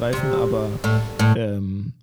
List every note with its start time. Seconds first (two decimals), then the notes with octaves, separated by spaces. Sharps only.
0.13 C3
0.84 A2
1.19 A2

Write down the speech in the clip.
Reifen, aber ähm,